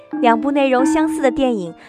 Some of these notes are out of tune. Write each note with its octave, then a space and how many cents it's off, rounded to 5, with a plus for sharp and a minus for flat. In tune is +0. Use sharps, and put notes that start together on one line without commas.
D#4 -40
D#4 +20